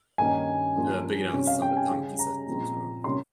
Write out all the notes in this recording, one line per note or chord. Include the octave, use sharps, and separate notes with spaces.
G2 D#3 A#3 C#4 G#5
G2 F3 A#3 C#4
C3 G3 C#4
F5
G5
G#5
C#3 G3 C#4
A#5
A#2 F3 G#3 C4
C3 G3 A#3 C#4 C6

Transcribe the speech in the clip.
eh, begränsande tankesätten och sådär.